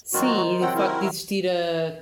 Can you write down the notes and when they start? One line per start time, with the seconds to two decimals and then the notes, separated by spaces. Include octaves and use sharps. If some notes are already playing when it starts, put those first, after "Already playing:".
0.14 D#3 F#3 F4 F#4 C5
0.61 C3 F#3 C4 F#5 G5
0.75 D#3 E4 A#4